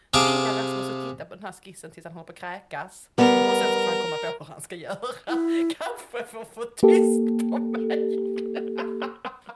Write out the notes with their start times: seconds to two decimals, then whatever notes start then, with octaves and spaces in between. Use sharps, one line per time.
0.14 C3 G#4 F5 G#5 A5 D6
3.18 G3 B3 A#4
5.29 E4
6.83 A#3 G4 A4